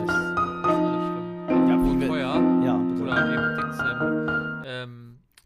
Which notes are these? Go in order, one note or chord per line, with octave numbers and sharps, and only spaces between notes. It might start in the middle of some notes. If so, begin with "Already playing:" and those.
Already playing: F3 D#4
F6
D#6
F3 D#4 D#6
F3 C4 D#4
F3 C4 D#4
F6
D#3 A#3 D#4 G6
F6
D#6
F6
D#3 A#3 D#4 F6
F6